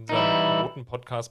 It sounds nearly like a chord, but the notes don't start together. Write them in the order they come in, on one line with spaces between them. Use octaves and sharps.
D#4 E3 E4 G3